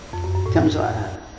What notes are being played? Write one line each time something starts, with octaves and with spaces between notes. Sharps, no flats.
F2
F#2
F#2
A2